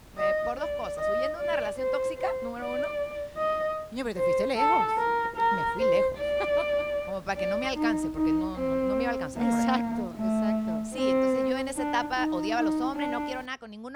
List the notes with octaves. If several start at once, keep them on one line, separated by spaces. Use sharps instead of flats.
D#5
D5
D#5
D5
C5
C5
D5
D#5
C5
A4
A#4
A#4
C5
D5
D5
D#4
D#4
C4
A#3
A3
C4
D4
D#4
D#4
D4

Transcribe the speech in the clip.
eh, por dos cosas, huyendo de una relación tóxica, número uno. Niño, pero te fuiste lejos. Me fui lejos. Como para que no me alcance, porque no, no, me iba a alcanzar por ahí. Exacto, exacto. Sí, entonces yo en esa etapa odiaba a los hombres, no quiero nada con ningún